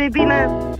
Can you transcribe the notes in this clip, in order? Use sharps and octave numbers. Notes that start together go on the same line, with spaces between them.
B2 E4 G#4